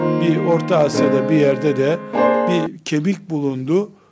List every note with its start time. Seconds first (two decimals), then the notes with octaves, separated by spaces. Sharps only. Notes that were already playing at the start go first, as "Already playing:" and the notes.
Already playing: D#3 A#3 F4 C5
0.93 D3 G#3 C4
2.13 A#3 D4 G#4 C5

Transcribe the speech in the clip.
bir Orta Asya'da bir yerde de bir kemik bulundu.